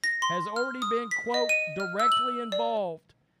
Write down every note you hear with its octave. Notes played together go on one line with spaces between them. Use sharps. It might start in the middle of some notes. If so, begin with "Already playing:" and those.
A#6
C6
F6
D#6
B6
D#5
D#7
F6
E6
F#7
D5